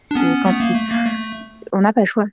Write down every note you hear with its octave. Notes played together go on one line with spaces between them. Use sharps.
D4
B3 C#4
A3 B3
A#3
A3
A#3
A3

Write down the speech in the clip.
C'est quand il... On n'a pas le choix.